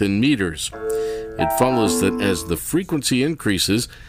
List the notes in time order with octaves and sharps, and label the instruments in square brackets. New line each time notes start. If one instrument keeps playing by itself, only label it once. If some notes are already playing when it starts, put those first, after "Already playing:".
[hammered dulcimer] A2 C#5 F5
[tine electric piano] E5 G5 A#5
[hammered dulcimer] C#4 E4 A4
[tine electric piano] B3 [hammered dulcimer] C6 C#6
[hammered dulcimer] C#6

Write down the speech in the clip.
in meters. It follows that as the frequency increases,